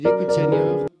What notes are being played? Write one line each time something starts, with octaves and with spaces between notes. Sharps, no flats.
F#3 A#4 D5
A#4 D5
D3
A#4
G#4 B4